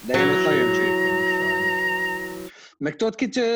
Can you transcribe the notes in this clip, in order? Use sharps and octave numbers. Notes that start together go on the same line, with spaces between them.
E3 F#3 A#5